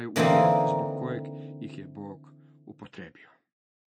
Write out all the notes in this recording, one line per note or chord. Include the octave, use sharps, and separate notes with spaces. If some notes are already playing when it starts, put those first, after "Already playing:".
D3 E3 A#3 C4 D#4